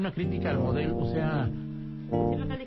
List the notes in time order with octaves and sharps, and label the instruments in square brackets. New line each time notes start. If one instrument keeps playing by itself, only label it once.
[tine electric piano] F#2 F#3 C4 G4 [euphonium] A#2
[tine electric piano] D3 A3 D#4
[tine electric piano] G2 D#3 G3 D4 A4 [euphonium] A#2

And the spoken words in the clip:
una crítica al modelo, o sea... Alcalde